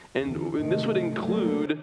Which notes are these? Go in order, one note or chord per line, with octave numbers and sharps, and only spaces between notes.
E2 D3
G#2 C3 D#3 A3
C#3 F#3 G3 A3 A#3 C4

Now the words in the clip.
And, and this would include